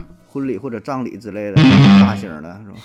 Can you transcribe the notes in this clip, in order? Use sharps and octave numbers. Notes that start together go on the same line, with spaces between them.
D#3
C3
G2
C#3
G2